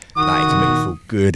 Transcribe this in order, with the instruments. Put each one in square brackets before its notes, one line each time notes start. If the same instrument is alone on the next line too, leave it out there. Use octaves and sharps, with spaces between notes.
[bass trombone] D#3 [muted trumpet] F#4 [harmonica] D#6